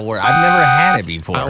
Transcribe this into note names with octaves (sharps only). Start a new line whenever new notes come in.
F#5 G5 D#6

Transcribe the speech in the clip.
it works. I've never had it before. Uh,